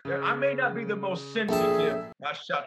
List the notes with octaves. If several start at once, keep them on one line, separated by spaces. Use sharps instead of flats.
C#3
A#1 G#4 A4 E5 G5 A5